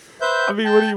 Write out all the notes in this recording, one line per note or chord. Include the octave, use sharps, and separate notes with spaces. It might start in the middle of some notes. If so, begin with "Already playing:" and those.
B4 C5 E5 G6
G5 A5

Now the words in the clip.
I mean, what do you